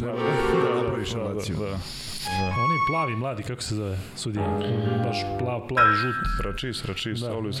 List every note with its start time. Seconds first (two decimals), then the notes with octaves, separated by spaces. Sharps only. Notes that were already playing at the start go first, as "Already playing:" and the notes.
0.15 C4 F#4 G4 A4 A#4
2.24 G#5
2.53 C#6
4.36 G#1 G2 G#3 G#4
4.86 F4 G4 G5
5.77 E6 F6 G6 G#6 A#6 D#7